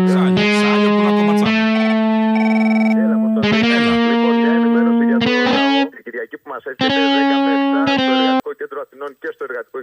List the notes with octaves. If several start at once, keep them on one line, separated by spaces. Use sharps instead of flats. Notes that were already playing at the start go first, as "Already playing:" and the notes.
Already playing: F#3
G#3
A3
G#3
A3
A#3
A#3
B3
C4
C#4
C4
C#4
C#4
C4